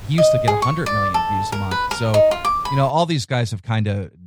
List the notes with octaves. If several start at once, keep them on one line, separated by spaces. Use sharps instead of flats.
D#5
G#4
C#6
D5
A4
A#4
B4
A#4
D#4
F4
D6
B5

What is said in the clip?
He used to get 100 million views a month. So, you know, all these guys have kind of